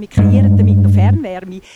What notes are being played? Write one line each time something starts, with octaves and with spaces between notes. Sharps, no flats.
G2 G#3